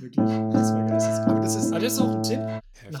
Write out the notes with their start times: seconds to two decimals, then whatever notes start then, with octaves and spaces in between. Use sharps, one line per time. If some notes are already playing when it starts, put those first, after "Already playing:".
0.18 A2
0.54 A2
0.91 E4
1.27 A2
1.63 A2
2.00 A2
2.36 E4